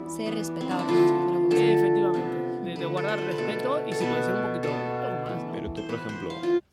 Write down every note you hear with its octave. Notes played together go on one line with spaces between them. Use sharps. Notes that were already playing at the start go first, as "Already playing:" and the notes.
Already playing: E3 G3 B3 E4
E3 G3 B3
C4
D4
E4
D3 F3 A3 F4
D3 A3 A4
C3 F3 B3
D3 A3 B4
A4
C5
B4
B4
B2 A3 A4
A4
B2 B3 B4
B2 B3 A4
E3 A3
C5
E3 B3 B4
C5
F5
F4